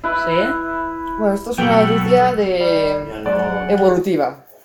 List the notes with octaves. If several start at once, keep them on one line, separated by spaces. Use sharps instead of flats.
E4 B4 E5
B2 F#3 F#4 A4 G5
G3
F#3 G#4 D5 F#5